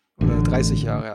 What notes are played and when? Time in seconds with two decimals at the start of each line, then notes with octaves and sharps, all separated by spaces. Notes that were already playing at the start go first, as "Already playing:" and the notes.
0.21 A1 D3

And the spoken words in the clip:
Oder 30 Jahre